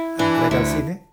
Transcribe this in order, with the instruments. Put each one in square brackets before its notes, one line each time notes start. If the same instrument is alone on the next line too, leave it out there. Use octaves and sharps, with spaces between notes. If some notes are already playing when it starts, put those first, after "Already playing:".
Already playing: [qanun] E4
[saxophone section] E3 [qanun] D4
[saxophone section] D2 [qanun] E4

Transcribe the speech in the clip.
Em crec al cine,